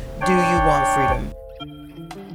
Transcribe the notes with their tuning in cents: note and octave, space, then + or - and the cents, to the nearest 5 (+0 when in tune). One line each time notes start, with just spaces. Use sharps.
D4 +0 C#5 +0 G5 +0